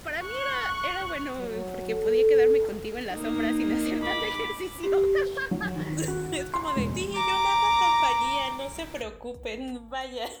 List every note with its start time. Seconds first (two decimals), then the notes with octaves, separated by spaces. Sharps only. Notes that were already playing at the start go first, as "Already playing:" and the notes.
0.22 C#6 F#6
1.38 F#3
1.89 A4
3.12 A#3 D#4
4.04 B5 D6
4.84 G4
5.51 F#3
5.76 D#3
6.08 F#4
6.54 C6
6.76 E1
7.15 A#5 D6